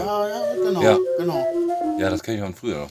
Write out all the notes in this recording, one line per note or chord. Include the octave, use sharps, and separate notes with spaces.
G#4
D#5
D5
F#4
F#4
C5
F4
E5
F4
F5
D#4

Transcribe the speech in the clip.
Ja, ja, genau, Ja. genau. Ja, das kenne ich von früher noch.